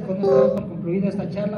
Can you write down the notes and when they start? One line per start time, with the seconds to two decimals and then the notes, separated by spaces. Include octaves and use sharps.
0.23 G4
0.27 C#5
0.32 C5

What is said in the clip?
Con esto damos por concluida esta charla.